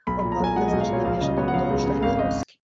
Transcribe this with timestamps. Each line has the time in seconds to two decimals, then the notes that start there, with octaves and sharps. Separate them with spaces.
0.07 B1 B5
0.19 A#2 B5
0.32 A#5
0.40 B1 G#5
0.56 G#3 F#5
0.68 B1 D#5
0.81 F5
0.88 A#2 C#5
1.05 C#2 F5
1.21 C#3 D#5
1.37 B3 C#5
1.48 F#5
1.54 F#3 F5
1.70 C#2
1.86 C#3
2.03 G#1 F5
2.19 D#5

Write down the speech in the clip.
oparte w znacznej mierze na modelu steinerowskim.